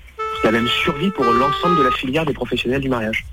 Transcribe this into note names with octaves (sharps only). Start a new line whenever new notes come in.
A4
G4
G#4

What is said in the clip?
la même survie pour l'ensemble de la filière des professionnels du mariage.